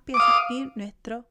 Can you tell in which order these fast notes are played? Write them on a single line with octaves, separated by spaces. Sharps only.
D6 D#6 F5